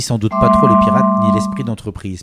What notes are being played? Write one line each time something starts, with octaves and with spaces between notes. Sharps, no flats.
G3 A3 E5 C6 D6